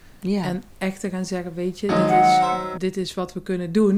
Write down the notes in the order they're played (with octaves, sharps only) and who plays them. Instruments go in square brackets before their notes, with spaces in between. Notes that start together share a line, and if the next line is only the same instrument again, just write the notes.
[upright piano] D#3 F#3 D#4 [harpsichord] F3 G#3 A#3
[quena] F#5
[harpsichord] A#4 C5 E5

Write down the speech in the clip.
Ja. En echt te gaan zeggen, weet je, dit is, dit is wat we kunnen doen.